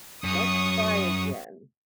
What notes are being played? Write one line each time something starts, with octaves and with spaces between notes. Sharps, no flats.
F#2 C#6 D#6